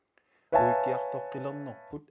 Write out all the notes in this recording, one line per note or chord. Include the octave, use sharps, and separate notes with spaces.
B4 C#5 E5 F5 G#5 A5